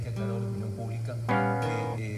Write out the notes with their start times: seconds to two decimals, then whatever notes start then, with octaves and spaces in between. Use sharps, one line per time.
0.16 G3
1.29 G3 B3 C#4 F5
1.62 D#3